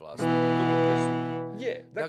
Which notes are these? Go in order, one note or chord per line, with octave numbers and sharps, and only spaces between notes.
B2 E3 B3